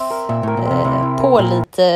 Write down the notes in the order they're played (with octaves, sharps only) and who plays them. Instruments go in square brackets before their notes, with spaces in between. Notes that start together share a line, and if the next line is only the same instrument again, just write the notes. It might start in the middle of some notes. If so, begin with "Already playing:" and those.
Already playing: [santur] C4 E5
A#4
[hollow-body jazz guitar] A#2 [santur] E5
[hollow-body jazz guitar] A2 [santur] A#4
[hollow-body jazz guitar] A#2
[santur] C4
[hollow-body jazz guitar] C3
[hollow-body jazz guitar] C3 [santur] E4
[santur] E4
A#4
[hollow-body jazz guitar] A#2 [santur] A#4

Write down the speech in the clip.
Eh, pålit,